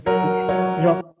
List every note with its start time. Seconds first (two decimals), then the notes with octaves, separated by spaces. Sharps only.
0.06 F#3 A#4
0.49 F#3 C#5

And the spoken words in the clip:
truc. Genre,